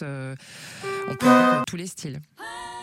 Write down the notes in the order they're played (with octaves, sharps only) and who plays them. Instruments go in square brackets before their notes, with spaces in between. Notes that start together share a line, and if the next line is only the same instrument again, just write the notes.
[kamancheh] G4
[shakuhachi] B3 [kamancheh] C5 D#5